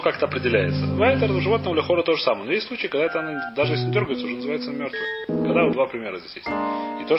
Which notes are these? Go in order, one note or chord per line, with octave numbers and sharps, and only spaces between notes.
F#2 D3 G3 C4
F5 G5
B2 F#4
B3
A4 G#6 A#6
E3 A#3 B3 D#4 G#4
G#3 A#3 D4 A#5 C7